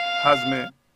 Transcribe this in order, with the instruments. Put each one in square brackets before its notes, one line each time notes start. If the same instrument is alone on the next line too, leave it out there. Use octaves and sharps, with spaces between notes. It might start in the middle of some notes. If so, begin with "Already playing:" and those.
Already playing: [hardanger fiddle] F5